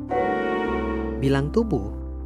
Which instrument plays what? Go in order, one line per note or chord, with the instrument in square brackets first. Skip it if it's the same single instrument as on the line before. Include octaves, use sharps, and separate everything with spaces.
[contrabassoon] A2 [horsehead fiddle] F#4 A#4 [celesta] B4 C#5 F#5